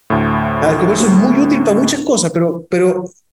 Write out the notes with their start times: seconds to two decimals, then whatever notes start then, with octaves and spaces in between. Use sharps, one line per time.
0.10 D2 A2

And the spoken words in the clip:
Ah, el comercio es muy útil para muchas cosas, pero, pero,